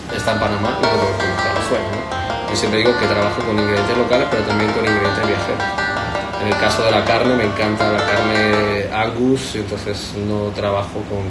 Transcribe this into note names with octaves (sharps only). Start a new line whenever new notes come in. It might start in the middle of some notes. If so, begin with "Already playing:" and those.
D4
D4
G3
G3
A3 A#4
F3
F3 G4
C4 G4
A3 E4
F3
F3
C4
A#3
F3
F3
D4
A#3 F4
F3
F3
D4
A#3 F4
F3
F3 F4
D4 A4
A#3 A#4
A4
F3 A#4
F3 G4
D4
A#3 F4
G3
G3 G4
D4 G4
A#3
G3
G3
D4
A3
F3
F3
D4
A3
F3
F3 F4
D4 A4
G4
G3 F4
E3 G4
E3 A4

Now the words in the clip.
está en Panamá y no tengo que buscarlo fuera. ¿no? Yo siempre digo que trabajo con ingredientes locales pero también con ingredientes viajeros. En el caso de la carne, me encanta la carne Angus, entonces no trabajo con